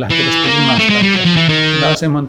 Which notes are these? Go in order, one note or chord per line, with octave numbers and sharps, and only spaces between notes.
E3
A#3
A3
G#3
G3
F#3
F3
E3
D#3